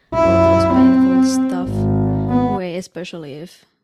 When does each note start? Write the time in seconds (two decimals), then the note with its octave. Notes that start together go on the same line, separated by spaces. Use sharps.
0.14 F#2 E4
0.73 C4
1.64 G#1
2.29 B3